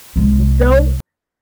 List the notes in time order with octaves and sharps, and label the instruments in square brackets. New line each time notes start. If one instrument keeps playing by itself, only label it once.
[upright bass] C2 G#3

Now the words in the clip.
Então,